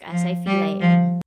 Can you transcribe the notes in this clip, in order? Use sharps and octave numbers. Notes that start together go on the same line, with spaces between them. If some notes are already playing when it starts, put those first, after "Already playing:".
F3
G3
F3